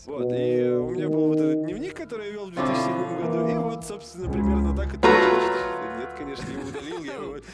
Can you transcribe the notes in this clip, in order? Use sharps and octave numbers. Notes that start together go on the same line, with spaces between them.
B2
D#3
B2 D3 C4 E4 F4 C#5
E3 A#3
C#2
F#3 A3 F4 B4 A#5